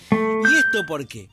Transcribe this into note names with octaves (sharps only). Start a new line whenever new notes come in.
A3
G6